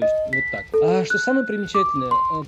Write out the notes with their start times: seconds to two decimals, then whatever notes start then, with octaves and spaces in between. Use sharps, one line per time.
0.02 D#5
0.33 B6
0.74 A4
1.10 F#6
1.75 D6
2.11 C6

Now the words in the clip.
есть, вот так. А что самое примечательное, э,